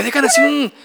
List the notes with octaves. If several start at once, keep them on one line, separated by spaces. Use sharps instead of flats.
A4
F#5
E5